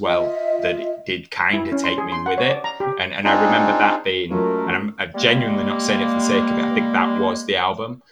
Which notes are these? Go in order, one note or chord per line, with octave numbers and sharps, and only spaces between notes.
F4 D#5 E5
E4
C#4
C6
G#4
C6
F#5
C#5
D5
A#5
G4
C4 D4 D#4 F4 G#4
F#2 F#3 G#3 A3 F4 A#4
G3 G#3 A#3